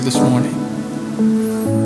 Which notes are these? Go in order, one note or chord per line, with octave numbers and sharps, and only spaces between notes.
D3 G#3 B3 D4 D#4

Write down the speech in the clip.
this morning.